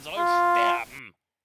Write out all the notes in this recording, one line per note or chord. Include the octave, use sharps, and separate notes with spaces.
F4